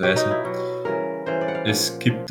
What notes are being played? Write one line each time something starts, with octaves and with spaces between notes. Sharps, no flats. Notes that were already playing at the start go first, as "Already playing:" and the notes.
B2 F#3 G4
D#4
E4
B2 F#3
C#3 E3 G3 A#4
C#3 E3 G3 C5
D5
F#5
F5
A#2 F3 F#5
A#2 F3